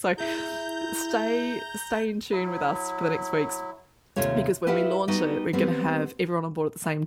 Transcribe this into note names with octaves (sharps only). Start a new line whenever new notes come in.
E4 G#4 E5 A#5 G6
F#3 E4
D#2 C3 A3 F4 C#5
E4 F4 G4 B4 F#5
G3 B3 D#4 F#4
G3 B3 C4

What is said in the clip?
So stay, stay in tune with us for the next weeks because when we launch it, we're going to have everyone on board at the same